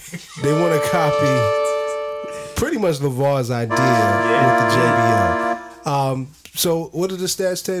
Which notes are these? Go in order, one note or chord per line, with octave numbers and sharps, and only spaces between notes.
A4 D5
A#3 E4 F4 D5